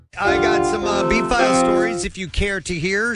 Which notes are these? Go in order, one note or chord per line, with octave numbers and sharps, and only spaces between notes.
D3 G3 F4
C3 F3 A3
C3 F3 C4 F4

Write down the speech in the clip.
I got some uh, B file stories if you care to hear.